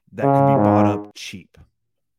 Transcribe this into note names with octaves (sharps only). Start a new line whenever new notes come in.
C#3
G#2